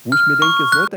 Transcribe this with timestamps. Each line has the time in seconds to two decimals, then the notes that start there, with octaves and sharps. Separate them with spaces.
0.12 F6
0.42 C#6
0.72 F#6